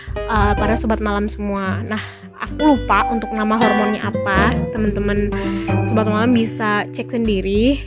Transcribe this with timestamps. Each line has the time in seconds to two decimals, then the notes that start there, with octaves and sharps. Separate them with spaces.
0.16 G#4 D#5
0.41 F2 G5
0.57 D1 D3 D#4 B4 D#5
3.00 G5
3.61 B3 C#6
4.35 D2 D#3 F3 G#3 A#3
4.77 G#1
5.32 G3
5.68 G#2 F#3 G3 G5 D#7